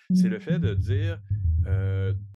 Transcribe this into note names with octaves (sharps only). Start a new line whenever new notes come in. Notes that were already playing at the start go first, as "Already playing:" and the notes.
F#3
E3
G2
F#2
G2
G2
E2
F#2
G2